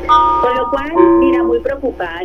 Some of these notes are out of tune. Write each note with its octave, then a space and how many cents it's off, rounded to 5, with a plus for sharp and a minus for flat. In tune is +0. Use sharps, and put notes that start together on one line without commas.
A#5 +25 D#6 -30
E4 +45 C#5 +5 C6 +0